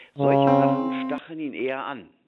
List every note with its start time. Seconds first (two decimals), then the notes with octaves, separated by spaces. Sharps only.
0.18 C#3
0.47 C4